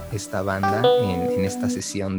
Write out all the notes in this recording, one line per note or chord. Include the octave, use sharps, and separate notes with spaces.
G4
B3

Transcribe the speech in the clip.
esta banda en, en esta sesión